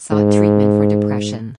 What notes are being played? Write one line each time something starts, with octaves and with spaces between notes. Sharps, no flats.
G#2